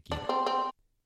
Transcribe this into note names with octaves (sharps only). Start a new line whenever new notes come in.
D4
C4
C4